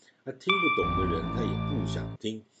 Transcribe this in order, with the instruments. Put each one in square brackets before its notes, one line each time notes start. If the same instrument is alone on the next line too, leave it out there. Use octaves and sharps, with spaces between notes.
[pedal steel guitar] D6
[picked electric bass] G#1 F2
A1